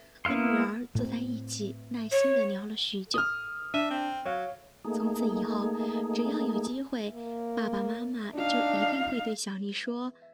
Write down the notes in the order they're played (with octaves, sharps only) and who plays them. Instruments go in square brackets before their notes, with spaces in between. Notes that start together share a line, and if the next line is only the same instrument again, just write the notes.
[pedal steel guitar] A#3 B3 E4 F5 C6
[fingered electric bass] A2 C4
[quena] C#5
[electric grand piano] D#6 F6
[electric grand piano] D4 D#7 [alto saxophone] E5
[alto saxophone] C4
[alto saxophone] F#3 [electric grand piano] C#5 F5
[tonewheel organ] A3 A#3 D#4 G#4
[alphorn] A#3
[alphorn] D4 [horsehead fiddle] D#4 F5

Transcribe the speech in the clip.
和女儿坐在一起，耐心的聊了许久。从此以后，只要有机会，爸爸妈妈就一定会对小丽说